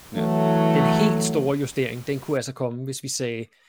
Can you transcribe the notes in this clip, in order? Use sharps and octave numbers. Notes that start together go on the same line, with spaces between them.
E3 F#3 A3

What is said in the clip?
Ja. Den helt store justering, den kunne altså komme, hvis vi sagde,